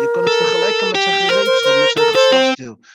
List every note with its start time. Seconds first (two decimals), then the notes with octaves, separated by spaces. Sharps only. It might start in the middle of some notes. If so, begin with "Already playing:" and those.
Already playing: A#4
0.27 A4
0.95 G4
1.29 A#4 C5
1.46 C5
1.64 C5
1.98 A4 A#4
2.14 A4 C5
2.32 C4